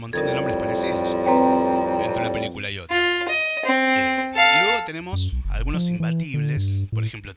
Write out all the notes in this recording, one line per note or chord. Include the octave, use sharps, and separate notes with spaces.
F2 A2 G3 A4 A#4 G#6
C4 B4 C#5 G5 A#5
F4
D#5
C4
A4 F5
F#2
B1
F#1
F3
E3
D3
G2
A2